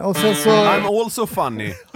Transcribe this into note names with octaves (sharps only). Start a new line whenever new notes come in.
D3
E3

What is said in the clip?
Och sen så... I'm also funny.